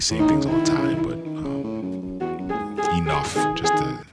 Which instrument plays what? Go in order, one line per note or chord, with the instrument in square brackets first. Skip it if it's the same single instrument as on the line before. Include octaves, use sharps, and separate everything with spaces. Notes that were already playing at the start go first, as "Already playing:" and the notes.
[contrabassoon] A2
[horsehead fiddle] D#4
[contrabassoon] C#3
[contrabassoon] D#3 [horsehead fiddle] E4
[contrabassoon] D#3
C#3
D#3
E3
D#3
C#3
A2
F#2
F#2
[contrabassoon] E2 [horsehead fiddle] F#4
[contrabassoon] F#2
[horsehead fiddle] G#4
[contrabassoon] A2
G#2
[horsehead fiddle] G#4
G#4
[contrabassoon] D#3 [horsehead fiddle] G#4
[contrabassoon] E3
[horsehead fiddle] G#4
[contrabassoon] D#3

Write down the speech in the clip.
same things all the time, but um, enough just to